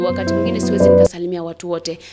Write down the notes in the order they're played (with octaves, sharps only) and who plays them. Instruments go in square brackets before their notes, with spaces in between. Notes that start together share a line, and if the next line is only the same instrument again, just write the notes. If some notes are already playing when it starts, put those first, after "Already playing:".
Already playing: [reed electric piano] F#3 B3 [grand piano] C5
[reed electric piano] F#2
E4
F#3
B3
[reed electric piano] F#2 [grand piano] B4 D5